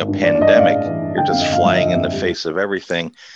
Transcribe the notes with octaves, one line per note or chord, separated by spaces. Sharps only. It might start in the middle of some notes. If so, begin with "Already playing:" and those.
Already playing: G#1
G2
E3 D5
D5
G2 D#5
D5
A1 F5
G#3
E3
G2
D3 G5
F5
F2
D#5
G1 F5
F3 E5
D#5
D3
E5
F2
G3